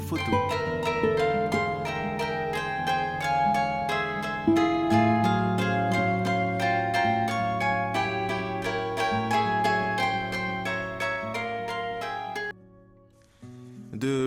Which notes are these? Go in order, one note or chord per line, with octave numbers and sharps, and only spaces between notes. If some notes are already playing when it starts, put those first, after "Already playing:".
C5 G5 C6
A#4 E5 A#5
A#4 E5 A#5
C5 F5 C6
C5 F5 C6
A#4 E5 G5 A#5
A#4 E5 G5 A#5
G#4 C5 G5
G#4 C5 G5
C#5 F5 G#5
C#5 F5 G#5
G#4 C5 E5
G#4 C5 E5
F4 G#4 E5 G#5
F4 G#4 E5 G#5
G#4 C5 F5
G#4 C5 F5
C5 F5 C6
C5 F5 C6
F4 C5 G5 A#5
F4 C5 G5 A#5
C#5 F5 G#5 C#6
C#5 F5 G#5 C#6
E4 G4 C#5 G5
E4 G4 C#5 G5
E4 A#4 C#5 G5
E4 A#4 C#5 G5
G#4 E5 G#5 C#6
G#4 E5 G#5 C#6
C5 G5 C6
C5 G5 C6
C#5 E5 A#5 C#6
C#5 E5 A#5 C#6
A#4 F5 C6
A#4 F5 C6
G#4 E5 G5
G#4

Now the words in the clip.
photos. De